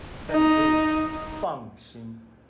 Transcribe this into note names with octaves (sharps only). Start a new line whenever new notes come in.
D#4